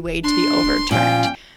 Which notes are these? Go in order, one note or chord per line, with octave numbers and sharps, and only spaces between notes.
D4 C6
A#2 F3 C#4 G5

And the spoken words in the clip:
Wade to be overturned.